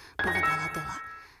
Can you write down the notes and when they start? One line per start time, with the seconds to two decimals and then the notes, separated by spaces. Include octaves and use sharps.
0.19 G#6
0.27 A#6
0.35 C#7
0.43 E6